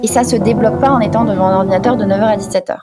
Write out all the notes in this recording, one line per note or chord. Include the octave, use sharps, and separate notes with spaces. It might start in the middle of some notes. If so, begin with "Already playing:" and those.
Already playing: B3
F2
E3
G1
B3
F2
E3
G1
D4
A2
G3
B1
D4
A2
G3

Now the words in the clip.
Et ça se débloque pas en étant devant un ordinateur de 9h à 17h.